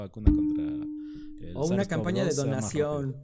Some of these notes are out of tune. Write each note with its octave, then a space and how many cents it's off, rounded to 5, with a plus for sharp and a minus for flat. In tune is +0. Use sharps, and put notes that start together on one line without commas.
D4 +45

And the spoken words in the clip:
vacuna contra el O una campaña de donación.